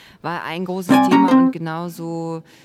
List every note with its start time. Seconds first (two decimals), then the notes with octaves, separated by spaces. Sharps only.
0.89 C2 C4 D5 G#5
1.11 A#3 C#4 A#5
1.28 C4 C5